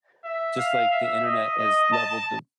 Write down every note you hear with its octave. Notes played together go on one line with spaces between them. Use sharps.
E5
F5
E5
D#5
D#5
A5